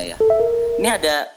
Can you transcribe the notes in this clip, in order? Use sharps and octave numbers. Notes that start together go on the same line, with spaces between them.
A4
E5
A#4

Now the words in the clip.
ya. Ini ada